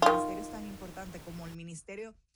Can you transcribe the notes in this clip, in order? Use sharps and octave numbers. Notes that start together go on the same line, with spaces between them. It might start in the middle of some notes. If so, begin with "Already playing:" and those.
D#3 F4